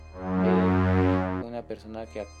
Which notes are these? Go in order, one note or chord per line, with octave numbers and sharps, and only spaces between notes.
F#2